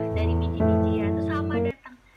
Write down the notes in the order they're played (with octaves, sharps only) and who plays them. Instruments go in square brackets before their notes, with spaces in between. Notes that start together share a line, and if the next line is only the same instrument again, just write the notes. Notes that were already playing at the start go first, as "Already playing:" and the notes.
Already playing: [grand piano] A2 E3 A3
[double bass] E2
[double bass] F2 [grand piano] A2 E3 A3
[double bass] F#2
[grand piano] A#3